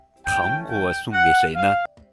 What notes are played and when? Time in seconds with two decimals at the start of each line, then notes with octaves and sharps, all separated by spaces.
0.25 E3 A3 C#4 G5
0.68 G5
1.12 F#5
1.55 F5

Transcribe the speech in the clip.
糖果送给谁呢？